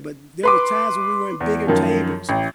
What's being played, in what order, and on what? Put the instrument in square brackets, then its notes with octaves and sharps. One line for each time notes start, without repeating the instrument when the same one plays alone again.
[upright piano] B4 C6 D6
E2
F#2 D#3 F3
A1